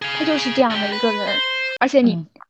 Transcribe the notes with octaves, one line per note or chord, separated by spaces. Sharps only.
G#4 F5
D3 G4
B4
C5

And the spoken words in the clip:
他就是这样的一个人，而且你嗯